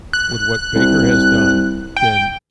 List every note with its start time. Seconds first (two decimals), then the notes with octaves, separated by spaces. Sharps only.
0.13 F#6
0.75 C2
1.97 G5